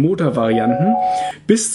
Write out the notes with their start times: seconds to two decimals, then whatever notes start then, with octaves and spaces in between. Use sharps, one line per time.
0.19 B4
0.35 C#5
0.53 F#5
0.69 C#5
0.86 F#5
0.94 G#5
1.02 F#5